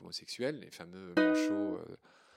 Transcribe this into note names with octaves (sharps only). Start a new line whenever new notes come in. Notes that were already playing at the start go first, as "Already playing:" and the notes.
D#4 B4 D#5